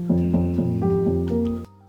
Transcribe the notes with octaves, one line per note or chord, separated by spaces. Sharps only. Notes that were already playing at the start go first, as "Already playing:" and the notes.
Already playing: F3
F2
F2
F2
F3 G4
F2
A#3